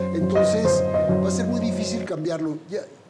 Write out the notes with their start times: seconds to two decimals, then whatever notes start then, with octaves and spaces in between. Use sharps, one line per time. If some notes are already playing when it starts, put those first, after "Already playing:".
Already playing: F#2 C5
0.21 F#2
0.35 D#5
0.64 F#2 C5
0.94 D#5
1.09 F#2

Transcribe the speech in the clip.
entonces va a ser muy difícil cambiarlo.